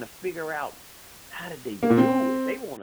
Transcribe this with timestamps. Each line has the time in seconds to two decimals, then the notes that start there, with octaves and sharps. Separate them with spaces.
1.83 A#3
1.90 A#2
1.97 C4